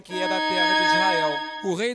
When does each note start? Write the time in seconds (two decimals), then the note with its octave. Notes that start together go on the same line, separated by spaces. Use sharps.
0.13 D#4 G#6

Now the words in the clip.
que é da terra de Israel. O rei